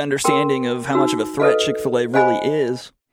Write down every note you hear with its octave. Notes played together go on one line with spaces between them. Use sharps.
A#4 G5 C6
D#4 F#4 E6
A4 B4 D#5 F5
C5 D#5 F5 G#5 B5